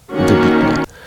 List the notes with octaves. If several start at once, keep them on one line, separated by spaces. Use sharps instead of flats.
D#3 A#3 C#4 F#4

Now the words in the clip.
wybitnie.